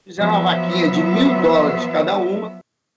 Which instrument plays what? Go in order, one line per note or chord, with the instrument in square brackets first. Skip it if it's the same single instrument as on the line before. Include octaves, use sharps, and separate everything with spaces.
[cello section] F3 F#3 B3 E5